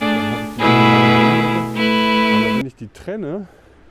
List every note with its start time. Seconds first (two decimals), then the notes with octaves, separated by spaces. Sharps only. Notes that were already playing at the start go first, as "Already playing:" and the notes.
Already playing: A3 D4 G#4 D5
0.58 B2 A3 E4 G#4 B4
1.74 A3 E4 B4